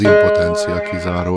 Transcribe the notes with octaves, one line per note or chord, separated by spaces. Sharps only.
G#3